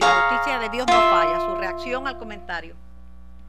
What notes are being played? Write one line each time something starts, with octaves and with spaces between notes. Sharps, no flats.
G#4 C#5 F5 A#5
F4 E5